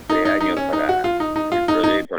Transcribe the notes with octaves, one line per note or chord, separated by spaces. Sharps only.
D#4
D#4
D#4
C#4
D#4
F#4
F4
D#4
D#4
F4
D#4
D#4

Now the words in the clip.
tres años para el proyecto,